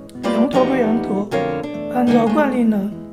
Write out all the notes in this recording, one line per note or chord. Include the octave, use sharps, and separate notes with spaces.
G3 A#3 F4 G4 B4 D5
E2 F3 B3 D#4 G4 A#5
F2 D3 A#4 C#5 F5
D4
D3 G#3 A#3 B3 D#4
G#3 A3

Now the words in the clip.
羊驼归羊驼，按照惯例呢，